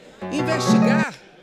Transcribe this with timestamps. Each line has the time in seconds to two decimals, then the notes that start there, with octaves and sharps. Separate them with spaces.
0.21 F#2
0.38 B2
0.52 G4 D#5 C#6 E6
0.65 C#3 F#3 A3
0.82 C#3 D#5